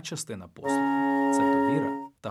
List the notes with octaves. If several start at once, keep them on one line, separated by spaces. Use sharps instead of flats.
C#3 C#4 A#5